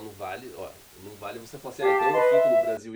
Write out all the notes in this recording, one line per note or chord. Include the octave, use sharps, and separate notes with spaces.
G4 F5 A5
A5
B4 D#5 C6
E5